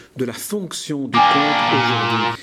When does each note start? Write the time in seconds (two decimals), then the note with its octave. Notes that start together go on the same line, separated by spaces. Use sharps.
1.14 A#3 D4 G5 G#5 D6
1.69 A#2